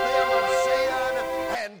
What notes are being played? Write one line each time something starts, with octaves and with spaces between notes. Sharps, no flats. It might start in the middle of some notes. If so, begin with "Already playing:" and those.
Already playing: G4 C5 F5
E4 G4 C5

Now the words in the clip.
them of sin and